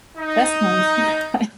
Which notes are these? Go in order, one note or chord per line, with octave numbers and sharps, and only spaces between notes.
D#4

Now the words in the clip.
lässt man es vielleicht.